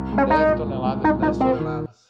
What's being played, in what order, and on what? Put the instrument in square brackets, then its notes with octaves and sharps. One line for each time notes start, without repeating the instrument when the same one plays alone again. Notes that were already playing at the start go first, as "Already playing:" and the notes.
Already playing: [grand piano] C2
G#3
[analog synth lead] C#4
[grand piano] C2 [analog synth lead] D#4
[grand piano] A#2
C2
G#3
[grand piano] C2 [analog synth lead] D#4
[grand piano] A#2 [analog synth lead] D#4
[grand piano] A#3 [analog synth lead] C4
[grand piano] D#3